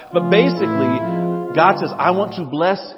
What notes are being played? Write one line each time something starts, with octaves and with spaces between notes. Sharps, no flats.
F3 A3 C#4 F4
A2 E3 A3 E4
F3 G#3 C4 F4
D3 G3 B3 D4 F4
A2 F#3 A3 C#4 F#4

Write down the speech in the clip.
But basically, God says, I want to bless